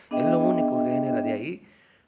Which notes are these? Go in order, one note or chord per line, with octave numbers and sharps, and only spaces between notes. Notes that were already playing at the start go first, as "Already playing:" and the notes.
B3 D4 G#4 D#5 E5 G5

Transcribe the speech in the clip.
Es lo único que genera. De ahí